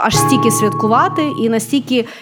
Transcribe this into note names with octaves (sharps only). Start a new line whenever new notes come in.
D#2 A#2 D3 E4 G#4 G#5 C#6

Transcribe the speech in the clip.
аж стільки святкувати і настільки